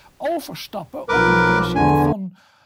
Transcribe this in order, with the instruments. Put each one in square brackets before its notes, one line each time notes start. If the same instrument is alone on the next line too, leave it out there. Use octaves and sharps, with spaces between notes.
[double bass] B1 F3 [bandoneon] A#4 B4 D6
[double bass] E2 D3 [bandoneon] G#5